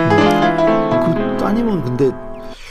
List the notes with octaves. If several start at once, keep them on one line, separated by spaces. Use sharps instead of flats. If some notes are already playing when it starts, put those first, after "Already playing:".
Already playing: E3
G#4
G#3 D4
F4
E3 F4
E4
A3 C4
B2 E4
G#3 C4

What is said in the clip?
음. 그 따님은 근데